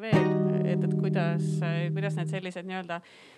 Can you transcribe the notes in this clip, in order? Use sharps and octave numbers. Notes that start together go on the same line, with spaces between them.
D#3 G3 D#4 F#4 D#5